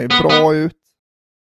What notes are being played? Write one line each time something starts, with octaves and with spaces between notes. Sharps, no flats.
B3
B3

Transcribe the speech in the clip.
ju bra ut.